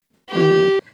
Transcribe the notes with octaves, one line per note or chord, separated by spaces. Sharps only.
G4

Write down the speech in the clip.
嗯。